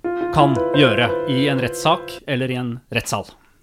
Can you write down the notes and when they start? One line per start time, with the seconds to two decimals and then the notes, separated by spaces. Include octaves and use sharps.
0.04 F4
0.21 F4
0.39 E4
0.56 B4
0.74 C5
1.07 B4